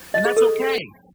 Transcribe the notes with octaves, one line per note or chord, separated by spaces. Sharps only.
D#5
G#4
A4